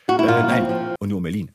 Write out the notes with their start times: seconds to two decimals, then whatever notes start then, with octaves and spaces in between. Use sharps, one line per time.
0.08 A#2 F#4
0.19 E4
0.28 A#2 F4
0.48 F3 C4
0.69 F3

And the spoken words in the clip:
äh, nein, Union Berlin.